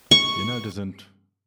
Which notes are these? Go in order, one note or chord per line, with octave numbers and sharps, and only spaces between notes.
C#6